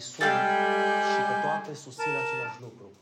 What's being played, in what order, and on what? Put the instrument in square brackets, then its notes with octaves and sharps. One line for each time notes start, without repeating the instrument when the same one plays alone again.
[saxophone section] G3 [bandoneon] G#3 G#5 G6 [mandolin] A4 F5 G5
[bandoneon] A#4 A5